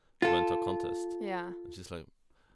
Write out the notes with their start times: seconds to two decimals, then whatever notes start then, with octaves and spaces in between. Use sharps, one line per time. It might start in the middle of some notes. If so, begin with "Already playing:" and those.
0.22 F4 A4